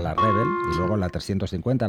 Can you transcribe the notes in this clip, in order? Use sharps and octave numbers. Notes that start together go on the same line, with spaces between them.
F4 C#6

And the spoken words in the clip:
la Rebel, y luego la 350,